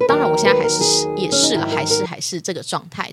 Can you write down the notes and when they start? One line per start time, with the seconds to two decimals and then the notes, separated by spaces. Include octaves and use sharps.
0.01 B4
0.09 D#2 D#3 F#3 A#4
0.46 B4
0.64 A#4
0.81 G#4
1.32 C#4
1.43 D#4
1.54 G#2 D#3 F#3 E4
1.72 A#4
1.91 A#4